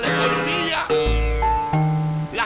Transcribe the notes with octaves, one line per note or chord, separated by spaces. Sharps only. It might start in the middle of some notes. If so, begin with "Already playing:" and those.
G2 C#3 E3
D3 A#4
A1
A5
D#3 G5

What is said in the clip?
la economía. La